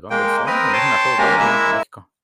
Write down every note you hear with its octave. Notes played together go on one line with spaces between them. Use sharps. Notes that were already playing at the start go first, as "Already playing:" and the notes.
G#3 A#3 G5
C4 A#4 B4 D#6
C#5 G5 A5 C6
G#3 A#3 C#4 G4 A#4 G#5
G#3 A#3 E4 E5 E6